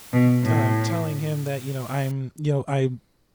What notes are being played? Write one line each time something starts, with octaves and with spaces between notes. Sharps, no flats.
B2
A2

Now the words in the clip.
um, telling him that you know I'm you know I